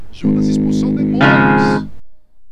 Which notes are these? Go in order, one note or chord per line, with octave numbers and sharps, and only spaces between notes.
G#1
G#1
C#3 F3 G#3